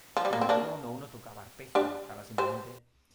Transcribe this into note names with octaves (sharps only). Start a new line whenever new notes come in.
F3
G3
A#3
C4
A#3 D4
D4 G4
G4 C5